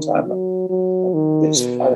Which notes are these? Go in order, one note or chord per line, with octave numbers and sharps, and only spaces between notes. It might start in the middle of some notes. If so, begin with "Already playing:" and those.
Already playing: D#3
F#3
F#3
D#3
B2